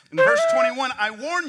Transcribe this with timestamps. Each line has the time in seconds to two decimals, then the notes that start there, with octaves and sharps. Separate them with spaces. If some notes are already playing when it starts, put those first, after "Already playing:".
0.18 C5
0.27 D5
0.39 E5